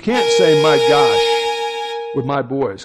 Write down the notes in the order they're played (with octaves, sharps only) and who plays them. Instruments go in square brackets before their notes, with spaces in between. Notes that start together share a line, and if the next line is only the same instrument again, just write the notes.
[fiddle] A#4 G#5